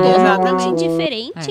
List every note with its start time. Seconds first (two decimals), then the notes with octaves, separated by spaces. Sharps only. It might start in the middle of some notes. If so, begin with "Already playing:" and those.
Already playing: F#3
0.37 F#3
0.72 E3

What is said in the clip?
totalmente exatamente. indiferente,